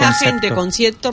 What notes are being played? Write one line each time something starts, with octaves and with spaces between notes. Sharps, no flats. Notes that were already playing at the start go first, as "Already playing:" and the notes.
G#5 E6 F6 A6 A#6 C7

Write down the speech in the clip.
a gente con cierto